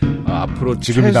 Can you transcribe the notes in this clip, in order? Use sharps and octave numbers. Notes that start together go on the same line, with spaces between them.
C#3 A#3
D#2 C#3 B3
F#1 C#2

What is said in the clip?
어, 앞으로 지금이다.